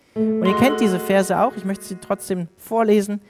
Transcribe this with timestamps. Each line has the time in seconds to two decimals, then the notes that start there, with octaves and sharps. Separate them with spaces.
0.16 A3
0.45 G#3 F#4 C6
0.67 A4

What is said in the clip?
Und ihr kennt diese Verse auch, ich möchte sie trotzdem vorlesen.